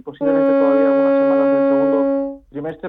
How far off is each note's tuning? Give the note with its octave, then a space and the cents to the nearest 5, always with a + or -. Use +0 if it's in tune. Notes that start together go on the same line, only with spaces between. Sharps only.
C#4 -10